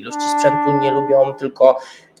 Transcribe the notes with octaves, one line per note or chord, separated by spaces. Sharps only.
D4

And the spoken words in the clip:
ilości sprzętu, nie lubią tylko